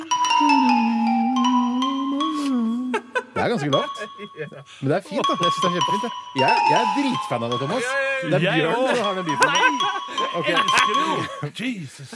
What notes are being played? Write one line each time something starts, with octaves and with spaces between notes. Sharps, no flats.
B5
B5
A#5
A5
G#5
G5
C6
B5
C6
C#6
C#6
C#6
C#6
C6
B5
A#5
A5
G#5
A5
B5
C6
C#6
C6
C#6
B5
B5
C#6
C6
C#6
C6
C#6
C#6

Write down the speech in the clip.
Det er ganske lavt. Men det er fint, da. Jeg synes det er kjempefint. det. Jeg, jeg er dritfan av det, Thomas. Det er Jeg Bjørn du som har den beefen. Nei! Ok. Jeg elsker det jo! Jesus.